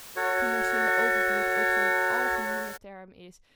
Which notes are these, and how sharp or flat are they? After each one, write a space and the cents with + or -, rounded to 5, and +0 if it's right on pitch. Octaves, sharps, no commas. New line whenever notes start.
F#4 +0 A4 +40 C#5 +0